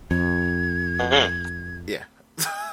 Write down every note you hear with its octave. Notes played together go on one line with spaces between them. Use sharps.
F2 G#6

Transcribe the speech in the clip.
Mhm. Yeah.